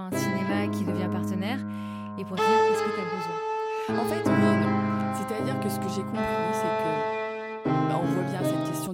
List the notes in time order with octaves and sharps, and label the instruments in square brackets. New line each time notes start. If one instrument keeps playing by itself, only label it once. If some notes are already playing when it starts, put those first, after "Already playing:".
[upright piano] G#2 C3 [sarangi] E4
[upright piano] G#2
G#2
[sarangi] A4
G#4
A4
[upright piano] A2 [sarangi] G#4
[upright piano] G#2 C3 [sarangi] E4
[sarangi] C4
[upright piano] G#2 C3
[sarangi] A3
[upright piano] C3 D#3 [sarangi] C4
[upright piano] A2 C#3 [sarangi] C#4
[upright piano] C3 D#3 [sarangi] D#4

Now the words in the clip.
un cinéma qui devient partenaire et pour te dire est-ce que tu as besoin? En fait, oui et non. C'est-à-dire que ce que j'ai compris, c'est que on revient à cette question